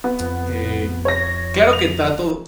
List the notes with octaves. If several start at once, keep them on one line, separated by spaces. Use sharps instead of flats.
B3
F2
C#5 A#6
F7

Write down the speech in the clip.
Eh, claro que trato